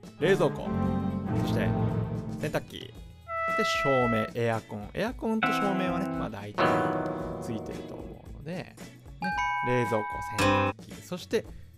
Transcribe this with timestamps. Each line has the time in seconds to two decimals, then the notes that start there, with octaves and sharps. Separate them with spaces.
0.19 D3 G#3
0.64 F#1 G3 A3 C4
1.26 A#1 F2 A2 C3 D#3 A3
3.29 E5
5.43 E3 C4 E5 F#5
6.58 D#2 A#2 D#3 E3 F#3 B3
9.22 G#5 G6
9.38 B5 C#7
10.38 G2 C4 D#7 E7